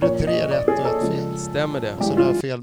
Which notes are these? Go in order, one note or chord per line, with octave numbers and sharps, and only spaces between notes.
A#2 F3 A#3 C#5
D#5
D5
G#4
A4
C#3 F3 G#3
G2 E3 G#3 G4
F4